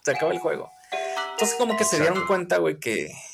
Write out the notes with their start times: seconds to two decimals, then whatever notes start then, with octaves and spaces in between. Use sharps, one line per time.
0.13 F5 F#5 G#5 D7 E7
0.92 G4 D5 E5 F#5
1.16 A#5 D6 E6 F#6 B6 F#7
1.38 A#4 F#5 A#5 A#6 D#7
1.69 E5 C6 B6
2.15 C6 D6 E6 F#6 C7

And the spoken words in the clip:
Se acaba el juego. Entonces como que se dieron cuenta, güey, que